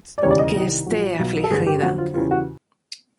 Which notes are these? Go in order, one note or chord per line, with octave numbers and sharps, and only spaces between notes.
D5
E1 D#2 C#3 E3 G3 C#5
D5
D#5
C2 C3 D#3 G3
A#1 A#2 F#3
B1 B2 F#3
A4
A1 G2 D3 G#4
G4
F2 D3 F#3 F#4
F4
E2 C#3 E3 G3 F4
F#4